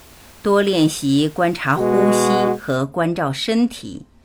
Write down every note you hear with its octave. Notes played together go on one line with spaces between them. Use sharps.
B2 G#3 F#4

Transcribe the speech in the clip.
多练习观察呼吸和关照身体，